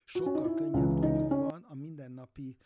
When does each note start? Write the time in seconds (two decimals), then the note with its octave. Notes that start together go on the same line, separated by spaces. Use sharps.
0.15 F#4
0.26 C#4
0.35 D#4
0.44 E4
0.74 C#2 C#3 E3
1.03 D#4
1.31 C#4